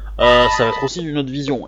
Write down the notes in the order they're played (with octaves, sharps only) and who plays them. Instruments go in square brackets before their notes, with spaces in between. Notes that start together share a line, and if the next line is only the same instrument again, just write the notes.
[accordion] D#5
B5
A5